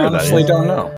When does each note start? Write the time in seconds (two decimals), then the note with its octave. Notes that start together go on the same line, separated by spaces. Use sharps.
0.21 D3 D5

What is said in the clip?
I honestly don't know.